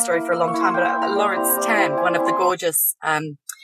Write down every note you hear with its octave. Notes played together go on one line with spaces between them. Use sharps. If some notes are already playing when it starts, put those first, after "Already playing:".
Already playing: A#3
E4
A#3 E6
C#6
E4
C6
A#3 G5
G5
E4
A#5
G3
C4 E4
G3
C4 E4
G3 G#5
C4 E4
C6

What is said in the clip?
story for a long time, but uh, Lawrence Tan, one of the gorgeous um,